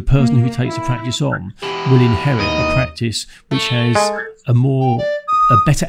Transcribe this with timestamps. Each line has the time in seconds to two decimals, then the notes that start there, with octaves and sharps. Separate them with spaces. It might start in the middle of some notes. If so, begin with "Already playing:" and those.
0.15 A#3
0.66 E4
1.63 B2 E3 G4
2.40 D#2 D#4 D#5
3.51 A3
3.95 G#3
4.80 G5
4.97 D5
5.27 D#6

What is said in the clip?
person who takes the practice on will inherit a practice which has a more a better